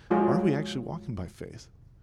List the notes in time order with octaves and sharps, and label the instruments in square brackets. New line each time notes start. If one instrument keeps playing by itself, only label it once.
[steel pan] F3 G#3 F4 F#4 G#4 C#5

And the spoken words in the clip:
are we actually walking by faith,